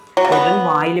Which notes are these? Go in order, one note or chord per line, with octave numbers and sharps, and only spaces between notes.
F#3
C#3
B3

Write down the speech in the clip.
ഗരുഡൻ വായിൽ